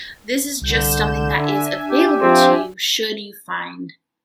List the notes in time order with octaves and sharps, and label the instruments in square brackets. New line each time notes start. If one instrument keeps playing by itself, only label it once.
[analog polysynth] C2 G6 E7 [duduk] D3
[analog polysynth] D4 E5 G#5
[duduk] G4
[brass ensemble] F3 C4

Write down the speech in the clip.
This is just something that is available to you should you find